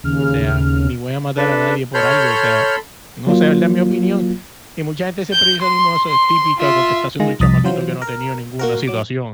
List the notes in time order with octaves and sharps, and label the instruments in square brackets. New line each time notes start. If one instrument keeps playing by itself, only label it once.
[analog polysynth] D#2 C#3 F6
[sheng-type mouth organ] D4 A4 B4
[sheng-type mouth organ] A4 B5 C6 [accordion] C#5 F6 G6
[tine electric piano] F#3 A#3 F4
[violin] G6
C6
C6
F4 E5
[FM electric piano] D#3 G#3 F4 A#6
C2 F2 D#5 A6 B6
E3 F#3 F4 C5
A#4
A#3 F#4 A#4
F#3 D6